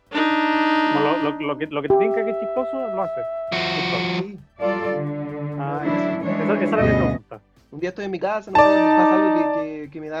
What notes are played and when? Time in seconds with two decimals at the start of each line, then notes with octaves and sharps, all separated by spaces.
0.13 D4 D#4
1.90 G4 E5
3.52 F3 F#4
4.60 F#3 G3 F4 A4 D5
4.90 D3
5.82 E3 F#3 A3 C#4 D4 E4
6.23 E3 G3 G#3 D4 C#5
6.77 D2 G2 B2 E3 C#4 D#5
8.55 D#4 D5 A5